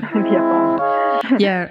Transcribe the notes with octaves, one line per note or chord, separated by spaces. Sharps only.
G#3 C4 E4
D#4 G#4 C#5 F5